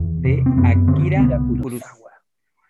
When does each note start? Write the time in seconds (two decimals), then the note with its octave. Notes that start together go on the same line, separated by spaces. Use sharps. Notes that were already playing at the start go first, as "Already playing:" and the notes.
Already playing: E2
0.25 C3
0.46 C4
0.57 F#2 B3
0.88 D3 C4
1.19 C2 B3